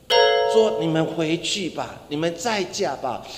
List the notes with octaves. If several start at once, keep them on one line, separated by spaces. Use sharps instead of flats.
A4 B4 C#5 F5 A#5